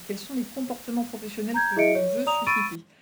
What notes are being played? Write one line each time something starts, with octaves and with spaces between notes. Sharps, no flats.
A#5 G6 G#6
E4 G#4 D#5 E5 C#7 D7
C#5
D5 A#5 D#6 F7
B5 C#6 E6 A6 D7 D#7